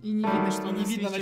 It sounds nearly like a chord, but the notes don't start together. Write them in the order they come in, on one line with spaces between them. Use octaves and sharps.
A3 G3 F#3 D#3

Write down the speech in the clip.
И не видно, что он не на видно, свече.